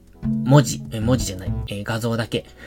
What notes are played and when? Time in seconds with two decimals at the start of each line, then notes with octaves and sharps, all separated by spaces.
0.23 C#3 A3
1.02 F2 G#3
1.20 E4
1.46 B1 A2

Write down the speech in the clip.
文字、文字じゃない、え画像だけ